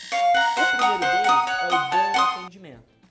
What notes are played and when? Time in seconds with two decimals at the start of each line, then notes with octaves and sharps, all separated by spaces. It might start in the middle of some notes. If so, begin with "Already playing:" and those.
0.12 C#5 F5
0.34 F#5 A#5
0.57 C5 F#5
0.79 F#5 A#5 D#6
1.02 C5 F#5
1.24 F#5 A#5 D#6
1.47 C#5 F#5
1.70 F#5 C6 D#6
1.91 C#5 A5
2.14 F#5 C6 D#6